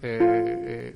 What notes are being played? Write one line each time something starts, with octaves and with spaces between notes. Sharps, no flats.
F4